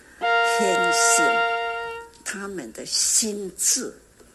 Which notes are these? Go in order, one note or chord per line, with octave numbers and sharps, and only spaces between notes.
A#4 F5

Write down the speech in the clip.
先行他们的心智，